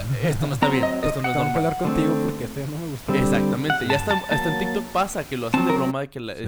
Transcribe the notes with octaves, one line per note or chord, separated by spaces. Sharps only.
C4 A#5
F#3
D#5
D#5
F#5
D3 A3 C4
D3 G3 C4
F#5
A5
A5
F#3 A#3 A5
F#3 C4 A5
A#4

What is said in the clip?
esto no está bien. Esto no es Tengo que normal. hablar contigo porque esto ya no me gustó. Exactamente. Sí. Ya hasta, hasta en TikTok pasa que lo hacen de broma de que la- Sí.